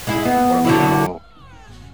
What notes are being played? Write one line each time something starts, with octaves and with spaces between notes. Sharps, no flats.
G#3 E4
B3
D3 F#3 E4